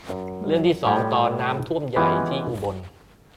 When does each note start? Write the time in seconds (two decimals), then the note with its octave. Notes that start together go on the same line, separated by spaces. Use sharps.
0.09 F#2
0.86 A2 G3 F4 G4 C#5
1.96 E3 G#3 B3 C#4 F4 G4